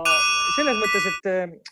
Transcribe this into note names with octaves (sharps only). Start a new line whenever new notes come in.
D6 F#6 D#7 F7
B6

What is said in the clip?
selles mõttes, et eh,